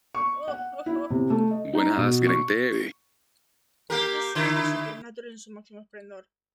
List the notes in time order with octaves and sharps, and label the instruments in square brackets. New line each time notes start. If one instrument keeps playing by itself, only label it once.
[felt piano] C#6
F#5
E4
C3
A3
D#5
D#4
B2
C#6
[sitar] A#3 G4 A#4
D3 E4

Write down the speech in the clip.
¡Oh! ¡Oh! oh. Buenas, Grente. Este es, este es Supernatural en su máximo esplendor.